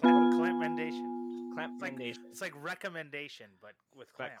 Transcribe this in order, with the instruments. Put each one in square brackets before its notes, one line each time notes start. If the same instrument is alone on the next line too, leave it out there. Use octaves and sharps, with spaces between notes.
[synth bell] B3 F4 G#5